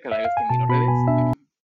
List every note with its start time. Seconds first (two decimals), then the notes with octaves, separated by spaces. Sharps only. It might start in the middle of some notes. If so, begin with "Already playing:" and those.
0.12 E5
0.25 F5
0.37 G#5
0.50 B2 A5
0.69 B2 B5
0.88 B3 G#5
1.07 D4 E5